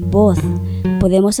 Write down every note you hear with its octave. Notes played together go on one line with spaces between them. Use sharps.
F#2
D#3
F#2 F3
F#3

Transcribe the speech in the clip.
voz, podemos